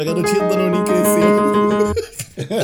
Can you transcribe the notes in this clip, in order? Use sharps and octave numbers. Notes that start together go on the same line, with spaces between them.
G#3
G#4
D#4
G#4
G#3
D#4
G#3
G#3
G#3
G#3
G#3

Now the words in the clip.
A garotinha do Danoninho cresceu.